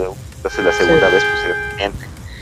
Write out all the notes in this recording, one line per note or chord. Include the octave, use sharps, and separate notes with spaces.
G#4 G5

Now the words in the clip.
de una, entonces la segunda Sí. vez puse cliente.